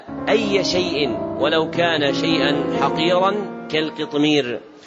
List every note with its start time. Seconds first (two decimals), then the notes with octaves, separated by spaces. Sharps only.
0.08 D2 C#4
0.18 C4
0.27 C#4
0.41 D2 D#4
0.48 E4
0.57 D#4
0.74 A1 F4
0.86 E4
0.96 D#4
1.06 G2 E4
1.41 E3
1.74 C3
2.08 E3 C#4
2.31 C4
2.42 E3
2.53 B3
2.74 F3 A#3